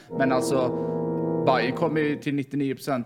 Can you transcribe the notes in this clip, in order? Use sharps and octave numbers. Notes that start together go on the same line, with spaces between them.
E2 A#2 E3 A#3 C4 A#4